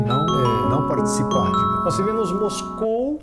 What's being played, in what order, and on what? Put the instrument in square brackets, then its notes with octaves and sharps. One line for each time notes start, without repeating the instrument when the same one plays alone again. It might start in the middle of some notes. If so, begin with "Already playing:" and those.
Already playing: [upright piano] G#3
[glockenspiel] E6
[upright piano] B2 [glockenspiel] C#6
[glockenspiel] B5
[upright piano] C#4
G#3
[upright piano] F#2 [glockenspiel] C#6
[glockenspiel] E6